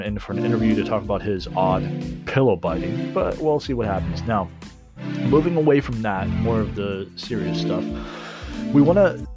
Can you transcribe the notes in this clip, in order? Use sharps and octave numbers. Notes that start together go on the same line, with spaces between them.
B2 A3 D4 F4
D3 F3 B3
D3 F3 C4 E4
E2 C3 E3
C3 E3 G3 D4
F2 C3 F3 A3
E3 A3 D4 F4
B2 A3 D4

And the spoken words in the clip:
in for an interview to talk about his odd pillow biting. But we'll see what happens now. Moving away from that, more of the serious stuff, we want to